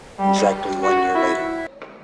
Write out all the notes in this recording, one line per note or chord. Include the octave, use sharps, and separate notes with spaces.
G3
F#4
E4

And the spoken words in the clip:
Exactly one year later,